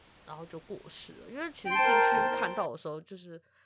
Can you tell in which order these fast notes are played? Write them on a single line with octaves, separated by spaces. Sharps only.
G5 C6 A5 C5 A#4